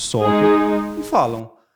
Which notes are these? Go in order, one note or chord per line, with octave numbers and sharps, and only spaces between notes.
G#3 D#4 G#4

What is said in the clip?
SOP e falam: